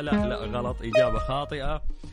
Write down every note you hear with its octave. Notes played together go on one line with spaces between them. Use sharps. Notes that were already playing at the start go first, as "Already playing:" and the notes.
G#3
D#5 D#6